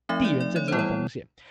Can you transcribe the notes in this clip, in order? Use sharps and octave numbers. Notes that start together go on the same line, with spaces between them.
F3 A3 C4 D#4 E5
D5
D5
C#5
E3 G3 B3 E4 C5
C#5